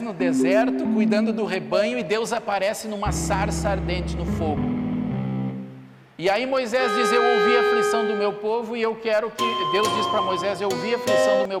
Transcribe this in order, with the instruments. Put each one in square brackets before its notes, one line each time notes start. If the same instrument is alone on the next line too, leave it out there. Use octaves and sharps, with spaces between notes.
[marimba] C4
G4
A3
D#5
[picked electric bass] C#2 D3 E3
D2 G2 G3 G#3
A1 D3 G#3 B3
C3 G3
[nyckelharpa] G#4 G5
[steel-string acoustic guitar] B2 [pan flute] C6
[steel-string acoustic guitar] F#2 A#2
B3
[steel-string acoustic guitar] C4 [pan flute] D#5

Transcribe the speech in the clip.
no deserto, cuidando do rebanho, e Deus aparece numa sarça ardente no fogo. E aí Moisés diz: Eu ouvi a aflição do meu povo, e eu quero que. Deus diz para Moisés: Eu ouvi a aflição do meu